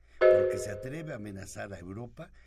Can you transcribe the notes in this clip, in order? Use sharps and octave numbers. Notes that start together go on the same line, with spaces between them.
F#4 G#4 B4 C5 D#5